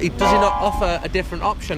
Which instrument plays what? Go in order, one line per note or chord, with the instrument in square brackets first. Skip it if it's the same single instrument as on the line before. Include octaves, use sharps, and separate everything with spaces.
[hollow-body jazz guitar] D5 [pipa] F5 B5 [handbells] G5 G#5 C6